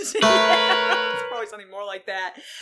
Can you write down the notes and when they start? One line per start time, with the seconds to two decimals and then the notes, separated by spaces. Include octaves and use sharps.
0.23 A3 A#4 B4 C#5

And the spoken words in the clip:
Yeah, probably something more like that.